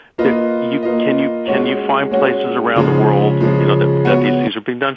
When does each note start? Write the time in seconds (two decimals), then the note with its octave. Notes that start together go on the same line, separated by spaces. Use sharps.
0.18 A#3 F4 B4 D#5
0.82 A#3 F4 B4 D#5
1.47 G#3 C#4 F#4 C#5
2.11 G#3 C#4 F#4 C#5
2.76 C#3 F3 G#3
3.40 C#3 F3 G#3
4.05 B3 F#4 C#5